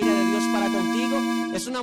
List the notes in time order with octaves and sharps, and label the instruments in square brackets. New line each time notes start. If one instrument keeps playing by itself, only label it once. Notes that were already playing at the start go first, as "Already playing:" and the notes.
[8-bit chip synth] A#3 E4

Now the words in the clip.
ira de Dios para contigo. Es una